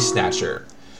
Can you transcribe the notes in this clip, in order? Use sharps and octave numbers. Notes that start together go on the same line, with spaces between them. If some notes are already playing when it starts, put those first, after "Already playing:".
Already playing: A#3 E4 F#4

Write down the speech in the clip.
Snatcher.